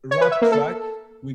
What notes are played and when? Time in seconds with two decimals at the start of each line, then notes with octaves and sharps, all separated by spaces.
0.11 C#5
0.21 B4
0.31 E5
0.42 A#3
0.52 A4